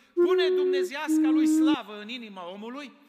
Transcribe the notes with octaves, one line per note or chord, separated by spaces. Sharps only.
F4
F#4
D#4